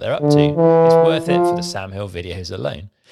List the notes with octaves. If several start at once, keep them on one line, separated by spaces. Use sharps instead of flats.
D3
E3
F3